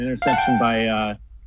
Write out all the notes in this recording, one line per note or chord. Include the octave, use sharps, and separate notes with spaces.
F5
A5
F#5
G5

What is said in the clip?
interception by uh,